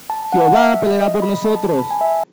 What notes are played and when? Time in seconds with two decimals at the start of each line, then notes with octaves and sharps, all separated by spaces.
0.10 A5
0.32 F#5
0.55 E5
1.00 D#5
1.22 B5
1.45 A5
1.56 A5
1.67 A5
1.79 B5
1.91 G#5
2.01 E5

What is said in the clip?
Jehová peleará por nosotros,